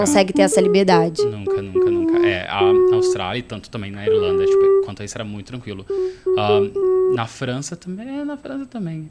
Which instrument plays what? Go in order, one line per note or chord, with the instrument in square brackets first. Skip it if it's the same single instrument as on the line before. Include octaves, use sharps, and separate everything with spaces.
[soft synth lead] D4
D4
A4
G#4
A4
G#4
G4
F#4
F4
E4
F4
F#4
A4
G#4
G4
G4
F#4
F#4
G#4
G4
G4
F#4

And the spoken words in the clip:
consegue ter essa liberdade. Nunca, nunca, nunca. É, a Austrália e tanto também na Irlanda, tipo, quanto a isso era muito tranquilo. Ah, na França também, é, na França também.